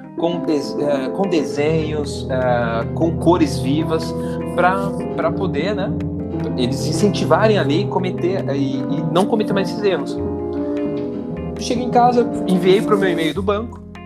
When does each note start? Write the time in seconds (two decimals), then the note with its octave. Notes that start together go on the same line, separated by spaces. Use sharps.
0.17 E4
0.33 C4
0.47 A4
0.63 A3
0.78 E4
0.92 C4
1.07 A4
1.23 A3
1.37 G#3
1.53 B2
1.68 E2
1.83 E2
1.98 G#3
2.13 B2
2.28 E2
2.43 E2
2.58 F3
2.74 C3
2.88 B3
3.03 E2
3.17 F3
3.33 C3
3.49 B3
3.63 E2
3.78 E4
3.93 B3
4.08 B4
4.23 F3
4.38 E4
4.54 B3
4.68 B4
4.83 F3
4.99 G#3
5.14 D3
5.28 F2
5.44 F2
5.58 G#3
5.74 D3
5.88 F2
6.03 F2
6.18 A3
6.33 E3
6.49 C4
6.64 C3
6.78 A3
6.93 E3
7.09 C4
7.24 C3
7.38 B3
7.54 G#3
7.69 C3
7.84 C3
7.99 B3
8.14 G#3
8.29 C3
8.44 C3
8.59 D4
8.74 B3
8.89 F3
9.04 F3
9.19 D4
9.34 B3
9.49 F3
9.64 F3
9.79 F4
9.94 D4
10.09 G#4
10.25 G#3
10.39 F4
10.55 D4
10.70 G#4
10.85 G#3
10.99 B3
11.15 G#3
11.30 F3
11.45 F3
11.60 B3
11.75 G#3
11.89 F3
12.05 F3
12.20 D4
12.35 A3
12.50 F4
12.65 E3
12.80 D4
12.95 A3
13.10 F4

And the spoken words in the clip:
com, de, uh, com desenhos, uh, com cores vivas, para poder, né, eles incentivarem a lei cometer, e, e não cometer mais esses erros. Cheguei em casa, enviei para o meu e-mail do banco,